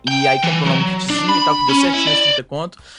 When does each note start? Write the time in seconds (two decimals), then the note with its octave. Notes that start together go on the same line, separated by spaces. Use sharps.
0.08 G5
0.44 E3
0.66 F#3
1.10 D4
1.29 B5
1.69 C#4
1.94 E4
2.07 D5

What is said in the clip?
E aí comprou lá um kitzinho e tal, que deu certinho os 30 conto.